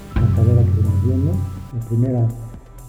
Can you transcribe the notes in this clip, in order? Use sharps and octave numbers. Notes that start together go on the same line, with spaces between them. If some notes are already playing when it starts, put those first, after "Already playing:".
F#2 C3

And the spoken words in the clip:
la carrera que se nos viene, la primera